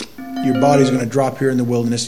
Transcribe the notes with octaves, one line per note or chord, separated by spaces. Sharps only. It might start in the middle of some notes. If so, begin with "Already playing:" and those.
C4
C4 F5
C4 C5
C4 A#4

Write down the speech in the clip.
Your body's going to drop here in the wilderness.